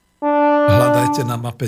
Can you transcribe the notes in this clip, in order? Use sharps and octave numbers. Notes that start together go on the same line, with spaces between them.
D4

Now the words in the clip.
hľadajte na mape,